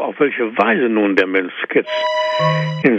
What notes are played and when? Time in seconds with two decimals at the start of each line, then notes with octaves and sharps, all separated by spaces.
1.85 D#5 B5
2.39 D#3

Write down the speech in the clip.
auf welche Weise nun der Mensch jetzt in